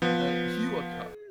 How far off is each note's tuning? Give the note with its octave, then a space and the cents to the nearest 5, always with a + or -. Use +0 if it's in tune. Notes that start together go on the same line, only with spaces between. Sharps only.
F3 +0 B3 +0